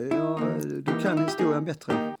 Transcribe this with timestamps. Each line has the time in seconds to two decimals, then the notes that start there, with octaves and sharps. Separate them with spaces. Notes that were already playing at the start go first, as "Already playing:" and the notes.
0.11 E4
0.37 E3 A#3 D#4
0.88 E3 A#3 D#4 G4
1.06 D#4
1.17 E4
1.28 G4
1.38 D#3 A#3 D#4 G#4
1.90 D#3 A#3 D#4 G4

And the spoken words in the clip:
Ja, du kan historien bättre,